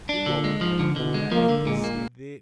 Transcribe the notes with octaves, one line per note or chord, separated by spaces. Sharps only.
D4
A#2 D3
G#3
G#2 F3
D3
B2 D3
G#3
F3 A#3
D3
A#2 G#3
A#3